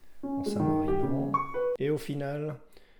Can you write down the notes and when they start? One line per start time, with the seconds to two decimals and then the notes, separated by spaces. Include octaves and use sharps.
0.23 C#4
0.46 G#3
0.60 D#3
0.88 G4
1.03 C#3
1.34 C#6
1.54 B4